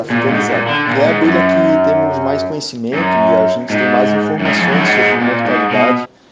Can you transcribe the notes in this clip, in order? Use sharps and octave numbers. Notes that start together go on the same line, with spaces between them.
A#2
G#2
A#2
D3
A#2
G#2
F#2
F#2
G#2
F#2
G#2
F2
F#2
G#2
A#2
G#2
B2